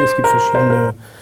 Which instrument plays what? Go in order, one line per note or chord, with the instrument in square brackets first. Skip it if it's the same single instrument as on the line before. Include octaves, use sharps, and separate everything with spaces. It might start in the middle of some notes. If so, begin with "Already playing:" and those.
Already playing: [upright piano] C5
A#4
C5
A#4